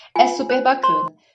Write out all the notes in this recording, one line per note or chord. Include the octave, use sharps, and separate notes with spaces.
F4 G#5
C5
C5 C6